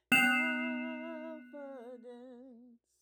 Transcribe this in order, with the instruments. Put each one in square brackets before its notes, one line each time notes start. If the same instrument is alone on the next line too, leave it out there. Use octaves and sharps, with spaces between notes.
[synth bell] B3 F#6 C7 E7 F7